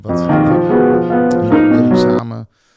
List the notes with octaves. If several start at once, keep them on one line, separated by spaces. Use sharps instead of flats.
F2
D#3 A#3
F3
G#3 B3 F#4
F3
B3 F4
F3
A#3 D#4 A#4
B2
F#3 B3